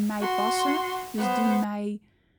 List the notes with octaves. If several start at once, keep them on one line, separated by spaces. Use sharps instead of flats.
F#4 C6
B3 C5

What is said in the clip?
mij passen, dus die, mij,